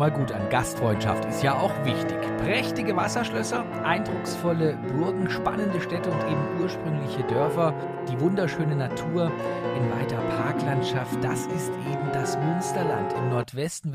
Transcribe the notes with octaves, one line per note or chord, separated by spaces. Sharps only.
A2 D#5
A2 D5
E3 C#5
E3 C#5
A2 C#5
A2
C#5
E3 C5
E3
C#5
A2 D5
A2 D#5
E3 D#5
E3 D#5
D5
A2 D#5
A2
E3
E3
A2
A2
F3
F3
A2 E5
A2
F3
F3
A#2
A#2
F#3
F#3
A#2
A#2 C#5
D5
F#3 C#5
C5
F#3
A2 D5
C#5
A2 C5
C#5
F#3 C5
F#3
A2
A2
F#3
G4
G#4
F#3 A4
A#4
C#3 B4
C#3
F3
F3
C#3
C#3
F3
F3
A#2 B4
A#2
F3 C5
C#5
F3
C5
A#2 B4
A#2 A#4
F3
F3 E4
B2 F4
B2
F#3
F#3
B2
B2
F#3
F#3
C#3 F4
F4
C#3 F#4
F#3 G4
F#3 G#4
C#3 G#4
A4
C#3 G#4
F#3 A4
F#3 C5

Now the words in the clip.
mal gut an. Gastfreundschaft ist ja auch wichtig. Prächtige Wasserschlösser, eindrucksvolle Burgen, spannende Städte und eben ursprüngliche Dörfer, die wunderschöne Natur in weiter Parklandschaft, das ist eben das Münsterland im Nordwesten